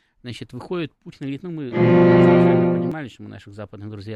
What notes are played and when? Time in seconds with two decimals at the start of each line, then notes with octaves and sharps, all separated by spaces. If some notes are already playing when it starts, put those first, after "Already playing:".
1.73 B2 F3 G3